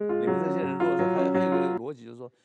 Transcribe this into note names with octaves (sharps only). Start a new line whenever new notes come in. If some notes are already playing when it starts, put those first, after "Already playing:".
Already playing: G#3
F4
F#3
C#4
F#3
F4
F#3
C#4
F#3
F4